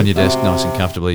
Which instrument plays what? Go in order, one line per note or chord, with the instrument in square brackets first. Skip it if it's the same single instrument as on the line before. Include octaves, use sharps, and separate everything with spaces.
[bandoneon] C3 [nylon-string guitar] C4 F#4 E5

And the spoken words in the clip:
on your desk nice and comfortably.